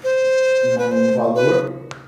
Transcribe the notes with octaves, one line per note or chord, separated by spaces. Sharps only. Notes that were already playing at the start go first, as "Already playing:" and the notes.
C5
B4
C5
B4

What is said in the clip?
uma, um valor,